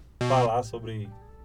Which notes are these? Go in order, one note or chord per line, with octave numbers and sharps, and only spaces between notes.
B2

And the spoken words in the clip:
falar sobre